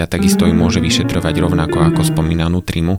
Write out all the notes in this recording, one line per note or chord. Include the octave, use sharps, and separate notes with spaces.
G3
G#3
A3
A#2 A#3
B3
C4
C#4
D3 D4
F4
E3 E4
D#3 D#4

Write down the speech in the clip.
a takisto ju môže vyšetrovať rovnako ako spomínanú trimu.